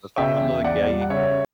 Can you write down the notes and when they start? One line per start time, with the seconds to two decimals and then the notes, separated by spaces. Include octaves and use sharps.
0.17 C#3 E5 G5
0.41 E2
0.64 E2 D5 F#5
0.87 G3
1.01 F#5
1.10 C#3 C#5 E5